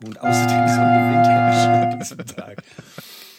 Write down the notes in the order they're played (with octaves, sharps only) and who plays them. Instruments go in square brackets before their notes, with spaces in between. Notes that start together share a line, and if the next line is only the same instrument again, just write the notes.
[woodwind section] A#2 B3 F5